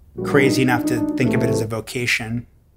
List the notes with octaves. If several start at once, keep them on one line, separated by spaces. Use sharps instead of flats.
A#1 A#2 G3 F#4
D4
D#4
D4
D#4
D4
D#4
C#2 C3 E3 A3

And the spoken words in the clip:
crazy enough to think of it as a vocation,